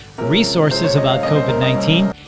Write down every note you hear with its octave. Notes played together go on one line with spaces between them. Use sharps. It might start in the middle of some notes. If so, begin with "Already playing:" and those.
C3 F3 G#3 C#4 A#4
C3 F3 G#3 C#4 C5
C#5
D#5
F5
C2 C3 G3 A#3 C#4 D#5
C5
A#4
D#5
C2 C3 G3 A#3 C#4